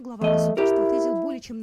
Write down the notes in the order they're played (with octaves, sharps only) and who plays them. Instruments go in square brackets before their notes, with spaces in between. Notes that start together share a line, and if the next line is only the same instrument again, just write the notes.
[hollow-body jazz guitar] E2 D#5 [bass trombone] A3
[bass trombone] E4 [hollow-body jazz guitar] G4 A#4